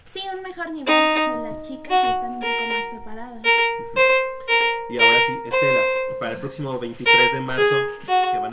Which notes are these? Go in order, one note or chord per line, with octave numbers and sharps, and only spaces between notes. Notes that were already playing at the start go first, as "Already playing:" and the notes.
D#4
F#4
A#4
A#4
C5
A#4
A#4
C5
A#4
G#4
F#4